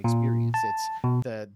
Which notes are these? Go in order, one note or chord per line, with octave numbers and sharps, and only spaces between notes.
A#2
A5
B2